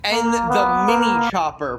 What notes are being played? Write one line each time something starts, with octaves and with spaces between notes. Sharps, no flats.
A#3
B3
A#3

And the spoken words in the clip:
And the mini chopper.